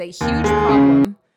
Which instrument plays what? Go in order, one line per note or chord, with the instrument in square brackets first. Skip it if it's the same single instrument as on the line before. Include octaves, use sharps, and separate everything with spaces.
[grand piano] D#2
G#3
C#3